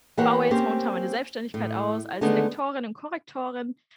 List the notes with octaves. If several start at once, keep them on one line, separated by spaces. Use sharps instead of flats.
E3 A#3 G4 A#4 C#5 F#5
A#3 C4 C#4 G4 C5
A2
D3 D#3 G#3 A3 B3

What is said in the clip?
baue jetzt momentan meine Selbstständigkeit aus als Lektorin und Korrektorin.